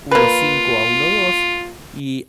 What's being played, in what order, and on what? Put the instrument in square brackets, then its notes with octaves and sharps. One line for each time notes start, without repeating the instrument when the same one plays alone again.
[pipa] A#3 B4 [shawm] F4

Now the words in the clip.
1.5 a 1.2 y